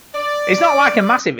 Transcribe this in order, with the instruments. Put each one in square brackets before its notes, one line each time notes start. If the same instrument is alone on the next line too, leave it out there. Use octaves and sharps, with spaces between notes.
[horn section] D5